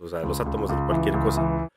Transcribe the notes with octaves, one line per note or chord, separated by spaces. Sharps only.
C#2
C#2
C#2
E3
C#2
E3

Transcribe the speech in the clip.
o sea, los átomos de cualquier cosa.